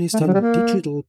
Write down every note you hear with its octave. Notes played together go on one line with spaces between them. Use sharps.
A3
D#3
F#3
G3
A#3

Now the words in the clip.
ist ein Digital